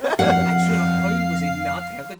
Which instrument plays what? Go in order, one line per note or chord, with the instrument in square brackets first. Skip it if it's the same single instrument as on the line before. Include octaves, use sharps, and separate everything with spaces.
[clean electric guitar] F2 [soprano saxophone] F5 [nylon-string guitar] F#5